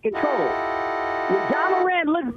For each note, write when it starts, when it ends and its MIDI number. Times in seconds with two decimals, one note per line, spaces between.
0.14 1.82 64
0.14 1.82 65
0.14 1.82 67
0.14 1.82 69
0.14 1.82 75
0.14 1.82 78